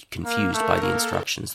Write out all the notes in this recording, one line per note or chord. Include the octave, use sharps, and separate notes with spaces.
A#3 A#4
A3 A#4
A#3 A4